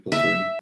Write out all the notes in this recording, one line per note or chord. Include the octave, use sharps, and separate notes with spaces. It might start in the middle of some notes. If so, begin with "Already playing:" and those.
E5